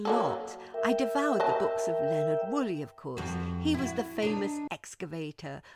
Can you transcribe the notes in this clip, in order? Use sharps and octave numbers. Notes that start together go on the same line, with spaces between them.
F#3 A#3 A4
A#4 E5 G5
B4 D#5 A5
F2 F#4
E4 F#4
D4 D#4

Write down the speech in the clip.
lot. I devoured the books of Leonard Woolley, of course. He was the famous excavator